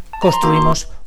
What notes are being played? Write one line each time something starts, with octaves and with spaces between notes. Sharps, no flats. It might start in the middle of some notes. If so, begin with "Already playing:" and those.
A5
A#5
C6
A#3 D4 F#4 A4 D6
C6